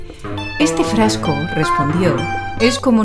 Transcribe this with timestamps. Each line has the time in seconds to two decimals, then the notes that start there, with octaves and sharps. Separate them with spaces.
0.24 G#2
0.37 A5
0.60 E3
1.01 A2
1.25 G5
1.63 F4
1.89 A2
2.05 A#2
2.18 G5
2.60 C#5